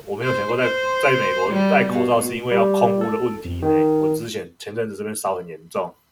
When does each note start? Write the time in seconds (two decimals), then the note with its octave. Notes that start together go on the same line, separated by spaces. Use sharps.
0.23 C5
0.59 C5
1.50 G3
1.91 B2
2.51 G3
3.01 A4
3.45 F2
3.62 D#3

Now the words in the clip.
我没有想过在在美国戴口罩是因为要空污的问题呢。我之前前阵子这边烧很严重，